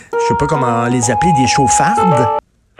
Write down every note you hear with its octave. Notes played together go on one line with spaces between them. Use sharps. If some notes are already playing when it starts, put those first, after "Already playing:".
A#4
B3
G#5
G#5
A4
D5